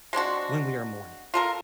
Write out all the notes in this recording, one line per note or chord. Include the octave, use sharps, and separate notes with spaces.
G#3 C4 D4 F#4
F4 A4 A#4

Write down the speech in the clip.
when we are mourning?